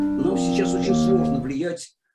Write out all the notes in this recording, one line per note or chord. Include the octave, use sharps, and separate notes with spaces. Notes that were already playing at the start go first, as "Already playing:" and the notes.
Already playing: G3 D4
A#2 F3 C4
D#2 D#3 A#3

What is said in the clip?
нам сейчас очень сложно влиять